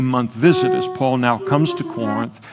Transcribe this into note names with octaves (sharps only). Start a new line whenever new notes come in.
F#4
G4
F#4
F4
E4
C#4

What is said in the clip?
month visit as Paul now comes to Corinth